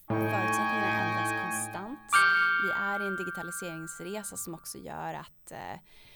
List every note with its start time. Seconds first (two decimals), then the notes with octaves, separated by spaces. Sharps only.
0.10 A2 D#4 D#5 G5 G#5 C#6
2.13 D6 F6 G6 C#7